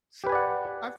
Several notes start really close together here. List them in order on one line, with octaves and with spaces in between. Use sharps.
G4 B4 G#5 D5 F#5